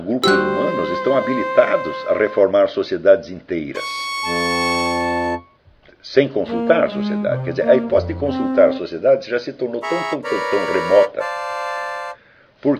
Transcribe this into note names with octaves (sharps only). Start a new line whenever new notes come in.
G3 F#4 G4 C5 E6 F#6
C#6
F2 A5
A#3
G#3
C3
A#3
F2
C4
G#4 E5 A#5 B5 C#6
A#4 B4 C#5 D5 A#5 B5
C5 D5 F5 A5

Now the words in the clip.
grupos humanos estão habilitados a reformar sociedades inteiras, sem consultar a sociedade. Quer dizer, a hipótese de consultar a sociedade já se tornou tão, tão, tão, tão remota. Por